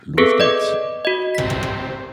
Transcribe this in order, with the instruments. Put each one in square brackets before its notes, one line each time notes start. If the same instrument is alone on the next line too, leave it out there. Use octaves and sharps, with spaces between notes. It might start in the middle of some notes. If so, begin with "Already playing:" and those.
[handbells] B3 C4 G#4 A4 B4
D5 D#5 D6
F#4 D#5
B6